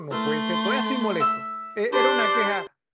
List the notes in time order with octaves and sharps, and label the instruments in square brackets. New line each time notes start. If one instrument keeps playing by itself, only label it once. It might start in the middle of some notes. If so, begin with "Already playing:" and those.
[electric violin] A3 C6 [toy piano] E4 A#4 B4
[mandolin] E5 E6
[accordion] D4 [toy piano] G4 [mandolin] B4 [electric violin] C5 C7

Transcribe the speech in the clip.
No puede ser, todavía estoy molesto. E- Era una queja,